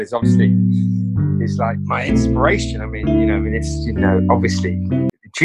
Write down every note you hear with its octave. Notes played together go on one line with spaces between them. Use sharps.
A2 F#3 B3
G2 D3 G3
C2 B2 A3 C4 E4
D2 D3 A3 E4
F#2 F#3 B3 D4
C3 G3 C4 E4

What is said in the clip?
is obviously is like my inspiration. I mean you know i mean it's you know obviously do